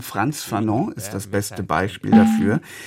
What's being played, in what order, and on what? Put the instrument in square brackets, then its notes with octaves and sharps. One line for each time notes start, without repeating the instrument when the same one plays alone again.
[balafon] A3